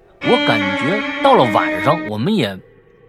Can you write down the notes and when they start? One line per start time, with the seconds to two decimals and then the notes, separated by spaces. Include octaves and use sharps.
0.22 D4
0.61 C#4
1.00 D4
1.40 D#4